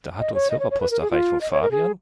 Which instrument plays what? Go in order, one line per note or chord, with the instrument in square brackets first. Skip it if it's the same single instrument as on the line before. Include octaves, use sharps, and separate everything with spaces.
[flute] D#5
C#5
D#5
C#5
C#5
B4
A#4
G#4
F4
D#5
C#5
A#4
G#4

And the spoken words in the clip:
Da hat uns Hörerpost erreicht von Fabian.